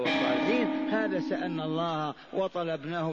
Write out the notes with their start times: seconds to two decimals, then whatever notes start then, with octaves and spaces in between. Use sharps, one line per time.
0.05 C4 C#4 D#4 D#5 G5 G#5